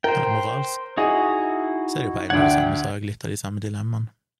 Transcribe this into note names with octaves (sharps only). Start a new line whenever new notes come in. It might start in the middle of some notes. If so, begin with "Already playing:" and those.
A#4 C5 G5
D#4 E4 F#4 G#4 D#5
D2 D4 F#5 G5 G#6